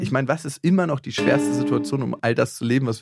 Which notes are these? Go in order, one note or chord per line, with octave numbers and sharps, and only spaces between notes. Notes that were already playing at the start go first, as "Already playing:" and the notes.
G#3 D4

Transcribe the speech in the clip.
ich meine, was ist immer noch die schwerste Situation, um all das zu leben, was